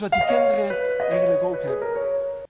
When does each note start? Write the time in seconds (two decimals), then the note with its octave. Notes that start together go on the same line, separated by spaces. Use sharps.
0.12 F5
0.21 D#5
0.29 C#5
0.70 B4
1.00 D#5
1.12 C#5
1.54 B4
1.67 G#4
1.82 A#4
1.96 C#5